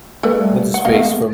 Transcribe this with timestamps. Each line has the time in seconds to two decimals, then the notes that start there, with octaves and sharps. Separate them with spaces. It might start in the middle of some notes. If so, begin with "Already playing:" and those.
0.23 G#3 A#3 A4 B4
0.38 G3 A3
0.74 F#5
0.85 G#3 A#3 D#5 F5
0.94 A3 B3
1.05 G#3 A#3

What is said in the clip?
What's his face from?